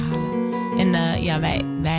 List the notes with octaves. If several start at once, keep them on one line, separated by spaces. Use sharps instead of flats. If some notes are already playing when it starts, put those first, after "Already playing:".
Already playing: A#3
F#3 B4
A#3
F#3 B4
A#3
F#3
F#3
C#3
C#3